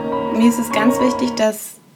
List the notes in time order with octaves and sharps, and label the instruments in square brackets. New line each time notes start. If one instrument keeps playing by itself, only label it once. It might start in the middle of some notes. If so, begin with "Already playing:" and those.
Already playing: [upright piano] D#3 A#3 C#4 A#5
B5
B5
D#3 A#3 C#4 C#6
A#5
B5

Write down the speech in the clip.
mir ist es ganz wichtig, dass